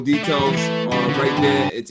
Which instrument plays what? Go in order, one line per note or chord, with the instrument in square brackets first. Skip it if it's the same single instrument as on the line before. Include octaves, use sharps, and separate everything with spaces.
[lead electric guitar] A3
G3
[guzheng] E3
[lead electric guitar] A3
[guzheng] C#3 [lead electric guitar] G3
[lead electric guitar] D3
[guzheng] B2
[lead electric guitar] D3
[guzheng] G2
[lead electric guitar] C#3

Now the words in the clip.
details are right there. It's